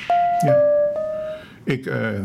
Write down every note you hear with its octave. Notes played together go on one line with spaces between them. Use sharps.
F5
D5
D#5